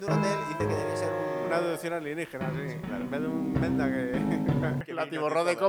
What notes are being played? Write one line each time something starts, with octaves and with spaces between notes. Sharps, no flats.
D#3 G#3 E4 C5
G#2 D#3 F3 F#3
D#3 E3 F#3
F#3 B3
C2
D2 C3
G#1 E3 A3
B1 C#3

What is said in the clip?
de un hotel y dice que debía ser un. Una deducción alienígena, sí. Sí, claro. En vez de un menda que, la, Que la tiborró de ¿verdad?